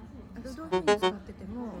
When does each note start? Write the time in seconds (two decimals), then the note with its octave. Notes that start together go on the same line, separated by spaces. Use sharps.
0.72 F#3
0.88 G#3
1.03 F#3